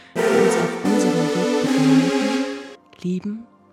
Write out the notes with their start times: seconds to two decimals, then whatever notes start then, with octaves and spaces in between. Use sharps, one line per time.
0.15 F3 A3 B3 G4 A4 A#4
0.85 B3 D4 A4
1.64 C4 C#4 G#4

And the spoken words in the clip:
die uns auf unserem Weg begleiten lieben